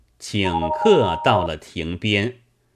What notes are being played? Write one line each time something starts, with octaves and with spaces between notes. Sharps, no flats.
A#5
G#5
D#5
A#5
G#5
A#5
D#5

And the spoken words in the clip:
请客到了亭边，